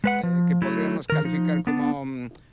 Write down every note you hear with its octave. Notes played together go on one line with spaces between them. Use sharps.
G#3 B4 F#5
F3
F#3 A3 E4
D#3 A#4
F3 D#4
B3 D4